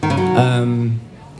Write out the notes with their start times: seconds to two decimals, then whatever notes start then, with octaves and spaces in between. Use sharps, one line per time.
0.03 D#3
0.10 C#3
0.17 F#3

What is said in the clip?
ähm,